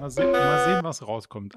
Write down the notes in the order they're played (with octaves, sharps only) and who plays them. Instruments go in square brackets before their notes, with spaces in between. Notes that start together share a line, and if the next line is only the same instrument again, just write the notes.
[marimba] C4 F4 C#5
[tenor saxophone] B3